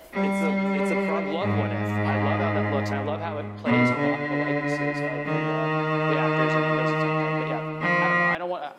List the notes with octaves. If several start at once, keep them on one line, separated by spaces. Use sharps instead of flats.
G3
G#2
B2
D3
D#3
F3